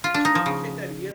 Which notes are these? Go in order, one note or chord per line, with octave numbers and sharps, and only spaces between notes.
F4
D4
D#4
F3
C#3